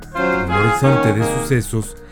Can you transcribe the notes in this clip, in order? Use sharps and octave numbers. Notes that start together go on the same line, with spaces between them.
F#3 C#4 F4 C5
F3 C4 F4 G#4
D#3 A#3 C#4
C3 D#3 A#3 D#4 G#4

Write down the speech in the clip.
Un horizonte de sucesos